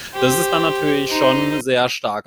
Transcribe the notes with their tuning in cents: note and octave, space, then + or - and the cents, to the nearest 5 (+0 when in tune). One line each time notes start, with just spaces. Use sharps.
G4 +0 C5 +0
D#4 +0 C5 -15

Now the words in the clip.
das ist dann natürlich schon sehr stark.